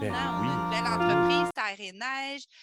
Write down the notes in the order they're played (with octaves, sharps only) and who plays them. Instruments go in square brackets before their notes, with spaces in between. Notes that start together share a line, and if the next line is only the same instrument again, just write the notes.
[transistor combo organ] F3 D4 A#4
[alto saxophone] F4